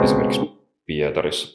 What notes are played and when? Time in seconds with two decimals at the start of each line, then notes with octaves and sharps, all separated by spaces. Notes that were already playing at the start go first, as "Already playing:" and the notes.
Already playing: C#2 B2 G#3 C4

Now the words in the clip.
esimerkiksi Pietarissa